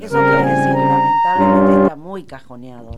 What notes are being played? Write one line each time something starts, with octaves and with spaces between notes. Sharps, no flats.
C#3 G3 C4 A#4
G#5
A#5
G2 G3 C#4 F4